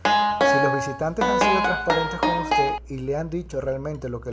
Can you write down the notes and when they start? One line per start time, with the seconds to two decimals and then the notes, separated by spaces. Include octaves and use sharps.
0.05 G#3
0.41 C#4
1.21 B3
1.41 G#3
1.64 F#5
1.90 A#4
2.23 D#4
2.51 G#4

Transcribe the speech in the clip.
Si los visitantes han sido transparentes con usted y le han dicho realmente lo que